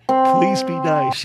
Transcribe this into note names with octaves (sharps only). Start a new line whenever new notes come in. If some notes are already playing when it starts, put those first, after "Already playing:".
C4